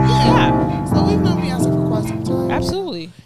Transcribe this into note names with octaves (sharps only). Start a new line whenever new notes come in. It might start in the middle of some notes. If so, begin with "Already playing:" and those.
Already playing: C2
A#2 F3 C4 D#4
G1
F2 D#3 G3
F2
C3 D#3
A2
F3 C4